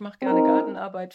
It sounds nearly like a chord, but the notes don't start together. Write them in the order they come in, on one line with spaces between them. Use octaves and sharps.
C4 A#4 D#4